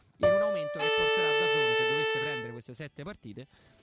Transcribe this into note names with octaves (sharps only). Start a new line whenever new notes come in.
D5
A4